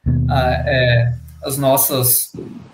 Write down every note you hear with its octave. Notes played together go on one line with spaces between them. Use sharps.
D#2 B2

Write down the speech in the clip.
ah, é, as nossas,